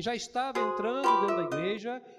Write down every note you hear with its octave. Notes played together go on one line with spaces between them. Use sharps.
F#4 G#4 C5 C6 D#6
F4 G4 B4 B5 C6 D6
F4 A4 E5
C#4 D#5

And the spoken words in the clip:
já estava entrando dentro da igreja